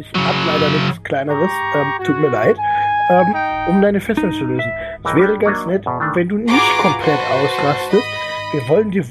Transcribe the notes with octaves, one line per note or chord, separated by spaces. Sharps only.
C#3 F#3
G4 A#5 C#6
F#4
G#5
D#4 G5
D#4
E5
C#2 E3 A#4 D#5 G5 A#5
G3 D4 G4
F#3 A#3 D4 C#5 D#5
E4
E2 B2
D#3 E3 A3 D4
F4 F#4 G#4 B4 A#5 D6
F#4 B4 C5 A5
D#5 B5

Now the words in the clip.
Ich habe leider nichts Kleineres. Ähm, tut mir leid. Ähm, um deine Fesseln zu lösen. Es wäre ganz nett, wenn du nicht komplett ausrastest. Wir wollen dir